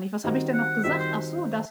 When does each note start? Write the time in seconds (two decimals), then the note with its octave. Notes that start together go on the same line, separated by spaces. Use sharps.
0.24 D#3 G3 C4 D#4 F#4
0.54 F#5
0.84 D#3 G3 C4 D#4 F#4 E5
0.98 C5